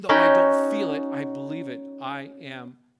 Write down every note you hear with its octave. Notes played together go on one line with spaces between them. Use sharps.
C#4 D#4 F#4 G5 B5